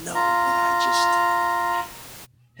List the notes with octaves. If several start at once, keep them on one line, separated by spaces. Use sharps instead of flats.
F4 A#5